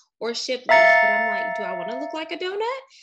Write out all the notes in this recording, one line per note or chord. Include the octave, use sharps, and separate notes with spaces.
E5 F5 A#5 A6 C#7